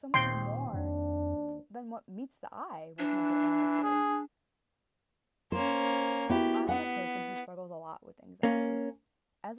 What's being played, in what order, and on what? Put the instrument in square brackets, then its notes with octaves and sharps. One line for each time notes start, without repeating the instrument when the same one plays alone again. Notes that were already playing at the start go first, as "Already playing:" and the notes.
[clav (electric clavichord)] D#2 C4 G5 [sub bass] A#2 [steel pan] C6
[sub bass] F2 [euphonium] D4
[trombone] E3 [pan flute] D4
[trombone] G#4
[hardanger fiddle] A#3 C#4 [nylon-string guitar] C5
[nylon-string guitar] B3 E4 F#4 [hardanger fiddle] G4
[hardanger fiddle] B3 [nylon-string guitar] F#5
[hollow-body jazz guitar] A#3 C#4